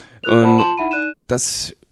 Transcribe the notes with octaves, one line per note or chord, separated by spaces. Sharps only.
F4 A#4 F#6 F7
C5 D5 F#5 A5 B5
F4 A5 C6 E7 F#7
D#4 E4 E5 F#5 B5 D#7
D#4 D5 F#6 D#7 E7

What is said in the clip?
Und das